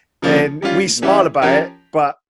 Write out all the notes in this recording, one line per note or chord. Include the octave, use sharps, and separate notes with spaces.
C#3 F3 A#3 C#4
G3 C#4 F4
E3 G3 C#4 E4 G4
F3 C#4 G4 A#4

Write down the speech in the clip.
and we mm-hmm. smile about it but